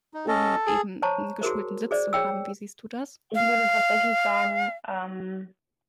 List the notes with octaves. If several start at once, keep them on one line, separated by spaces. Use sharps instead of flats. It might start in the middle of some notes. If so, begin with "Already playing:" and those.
D#4
C#4 A4 D#5
G#4
C5 C#5 A5 A#5 C#6
F#4 G#4 A#4 C5
G#4 C5 D5
G#4 C#5 G5 E6
F5